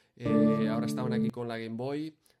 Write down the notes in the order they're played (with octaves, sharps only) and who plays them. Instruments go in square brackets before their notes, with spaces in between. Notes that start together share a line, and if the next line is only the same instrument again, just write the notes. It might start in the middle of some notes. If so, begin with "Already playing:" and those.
[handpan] D3 A3 D4 D5
D3 A3